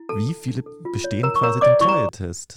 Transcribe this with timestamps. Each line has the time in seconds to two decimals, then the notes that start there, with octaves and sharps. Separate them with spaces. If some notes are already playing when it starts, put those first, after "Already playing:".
Already playing: E4
0.09 A4 A5
0.29 A4
0.48 D4
0.66 A4
0.85 F4
1.04 C#5
1.23 A#4 A#5
1.36 C#6
1.43 A#4 C#5 A#5
1.61 C#5 D5 D6
1.80 E4 C#6
1.89 A#5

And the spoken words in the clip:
Wie viele bestehen quasi den Treue-Test?